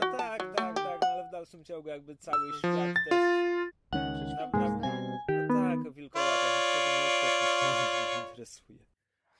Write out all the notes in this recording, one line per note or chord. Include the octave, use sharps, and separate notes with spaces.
F#4
A5
F#3
A3
G4
F#5
E6
F3
A6
F4
C#2 D#3 C#4 F#5
C2 G#2 G#3 A#3
B2 G3 C4 G#5
D#3 G4
B3
F4 C#5 D5